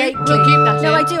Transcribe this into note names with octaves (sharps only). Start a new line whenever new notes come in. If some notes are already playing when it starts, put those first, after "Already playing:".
D3 E6